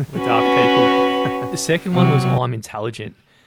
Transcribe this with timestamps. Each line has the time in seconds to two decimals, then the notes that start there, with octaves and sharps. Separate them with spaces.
0.18 C#4 F#4 B4
1.93 C3 F#3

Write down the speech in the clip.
We're dark people. the second one was I'm intelligent.